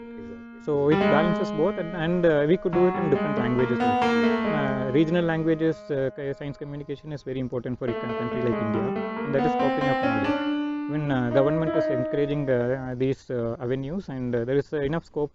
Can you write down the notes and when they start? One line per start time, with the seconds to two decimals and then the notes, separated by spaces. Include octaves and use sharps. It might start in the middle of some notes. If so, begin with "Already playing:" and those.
Already playing: A#3
0.92 G3
1.01 G#3
2.73 F#3
2.94 G3
3.15 G#3
3.37 A3
3.59 A#3
3.80 B3
4.02 A#3
4.23 A3
4.44 G#3
7.88 A3
8.09 A3
8.31 A3
8.52 G#3
8.74 G3
8.96 A3
9.16 A#3
9.38 B3
9.59 C4
9.81 C4
10.03 C#4
10.24 D4
11.31 D#4
11.67 E4
11.74 D#4